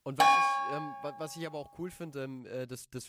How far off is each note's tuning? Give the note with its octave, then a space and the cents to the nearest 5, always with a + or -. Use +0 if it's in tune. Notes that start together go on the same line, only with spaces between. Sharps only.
C#5 +0 G#5 -40